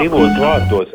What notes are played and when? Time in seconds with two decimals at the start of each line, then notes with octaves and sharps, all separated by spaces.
0.17 G#3 D4 F#5
0.53 F#2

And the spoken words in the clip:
divos vārdos.